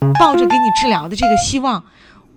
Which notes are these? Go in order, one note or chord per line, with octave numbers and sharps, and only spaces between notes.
C#3
G#5
F4
A5
F5